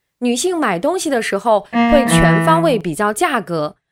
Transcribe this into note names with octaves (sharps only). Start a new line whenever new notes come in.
A#3
E3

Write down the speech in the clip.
女性买东西的时候会全方位比较价格。